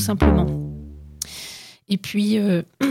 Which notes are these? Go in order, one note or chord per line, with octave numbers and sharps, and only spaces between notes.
D2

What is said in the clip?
simplement. Et puis, euh,